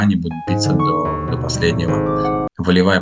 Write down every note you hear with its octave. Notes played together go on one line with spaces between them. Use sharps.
G#5
G#2
D3
C#6
D#2
B2
G3
A2
G#1
D6
F#5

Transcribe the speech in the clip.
они будут биться до, до последнего. Волевая